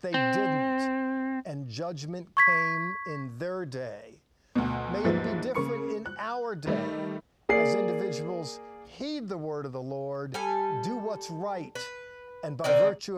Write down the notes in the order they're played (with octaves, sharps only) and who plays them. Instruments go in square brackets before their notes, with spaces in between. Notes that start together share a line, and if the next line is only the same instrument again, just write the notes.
[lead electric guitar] C4
[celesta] C#6 G#6 B6
[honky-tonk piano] D2 B2
D#2 G#2 F3 F#3 B3 E5
C#3 A#3 C#6 C#7
F#6
D#3 G3 A3 D#4
[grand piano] A#3 G#4 D5 C7
[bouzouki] G3 A4 G#5
B4
D3 D#3 C4 D5